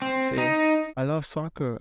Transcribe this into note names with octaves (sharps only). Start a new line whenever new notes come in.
C4
D#4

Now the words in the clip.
Say, I love soccer.